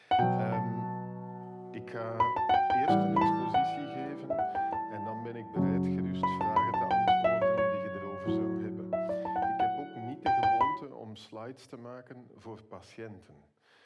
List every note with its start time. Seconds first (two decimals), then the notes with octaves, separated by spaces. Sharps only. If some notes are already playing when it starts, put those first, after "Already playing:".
0.11 F#5
0.19 B2 F#3 G5
0.52 A5
2.20 B5
2.36 A5
2.49 F#5
2.54 G5
2.70 G5
2.88 A2 E3 G3 F#5
3.16 B5
3.21 A5
3.54 F#5
4.30 E5
4.39 F#5
4.55 G5
4.73 A5
5.56 F#2 C#3 F#3
6.23 B5
6.41 A5
6.56 B5
6.74 A5
6.91 G5
7.08 F#5
7.24 E5
7.41 C#5
7.58 C#5
8.25 A2 F#3
8.93 E5
9.09 D5
9.25 A5
9.36 F#5
9.42 G5
9.60 F#5
10.26 G5
10.43 G5
10.61 B5